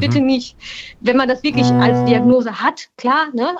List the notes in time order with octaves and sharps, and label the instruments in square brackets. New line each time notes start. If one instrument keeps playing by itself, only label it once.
[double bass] B2 B3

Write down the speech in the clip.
bitte nicht. Wenn man das wirklich als Diagnose hat, klar, ne?